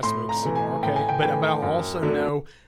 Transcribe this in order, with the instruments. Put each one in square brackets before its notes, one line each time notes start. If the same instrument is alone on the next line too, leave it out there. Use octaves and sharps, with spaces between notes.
[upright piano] A2 C6
A#5
E3 A3
G#5
A2 G5
G#5
G5
E3 A3 G5
F#2
D3 F#3 A3 D4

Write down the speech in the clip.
smoke a cigar. Okay, but but I also know